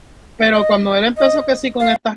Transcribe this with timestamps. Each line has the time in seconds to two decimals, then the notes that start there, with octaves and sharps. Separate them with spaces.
0.53 D#5
1.16 D#5
1.80 F5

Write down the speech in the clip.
Pero cuando él empezó que sí con Estás